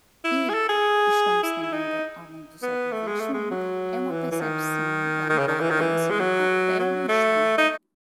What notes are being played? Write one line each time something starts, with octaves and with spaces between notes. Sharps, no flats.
E4
G#4
A4
G#4
E4
E4
D#4
B3
A3
G#3
A3
G#3
F#3
E3
E3
D#3
D#3
C#3
D#3
E3
D#3
E3
G#3
F#3
F#3
A3
D#4